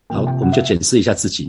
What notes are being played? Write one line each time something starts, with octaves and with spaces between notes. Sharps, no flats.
C3 F3 A#3 G5
G5
F#5
E5